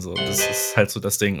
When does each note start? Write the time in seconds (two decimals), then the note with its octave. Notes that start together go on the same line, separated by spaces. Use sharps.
0.16 C2 F#5 C6
0.38 G4 B4 C5 D#5 G#5 A5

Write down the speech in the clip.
so. Das ist halt so das Ding.